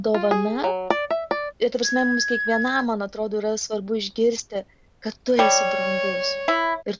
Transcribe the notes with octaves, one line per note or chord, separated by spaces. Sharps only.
F4
G#4
F#3
D5
E5
D5
G#6
G3 C#5
E4